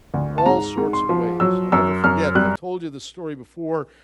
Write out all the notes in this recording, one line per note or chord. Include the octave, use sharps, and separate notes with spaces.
D2
A5
G#2 A#5
G#2
C6
F3
F#3 E6
F#2 E6
F#2 F6
G3 F#6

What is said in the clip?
in all sorts of ways. I'll never forget, and I've told you this story before.